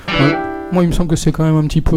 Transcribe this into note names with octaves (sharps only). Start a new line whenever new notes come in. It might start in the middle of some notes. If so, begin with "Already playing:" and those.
G3
E3 D4
E4
G4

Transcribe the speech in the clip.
Enfin, moi, il me semble que c'est quand même un petit peu.